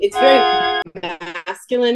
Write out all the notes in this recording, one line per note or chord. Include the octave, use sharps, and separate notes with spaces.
F4 G#4 F#5 G#6